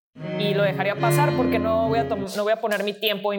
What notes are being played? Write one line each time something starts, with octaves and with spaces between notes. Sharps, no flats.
D#3 F#3
C#3
D3 D4 F4
F2
C#3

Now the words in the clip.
y lo dejaría pasar porque no voy a, no voy a poner mi tiempo y